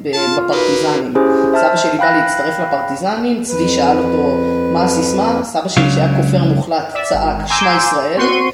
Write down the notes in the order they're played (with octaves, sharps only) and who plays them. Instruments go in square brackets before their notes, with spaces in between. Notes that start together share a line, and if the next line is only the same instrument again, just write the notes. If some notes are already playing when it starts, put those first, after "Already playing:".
[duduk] F4 [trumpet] A5
[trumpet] A#3 [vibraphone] D#4 F#4 A#4 [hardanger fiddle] B4
[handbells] C#4 E4 G4 G#4 C5
C5 E5 A5 F6
F5 G5 B5 F#6 A#6
[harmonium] F2 B4
[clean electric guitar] C#2 C#3 F#3 C#4 D4 F5
[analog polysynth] D5 E5
G#1
G#5 A#5 C6 D6 E6 G6
C4 F#4 C6 C#6 D#7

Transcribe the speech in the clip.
בפרטיזנים. סבא שלי בא להצטרף לפרטיזנים, צבי שאל אותו מה הסיסמה, סבא שלי שהיה כופר מוחלט צעק שמע ישראל,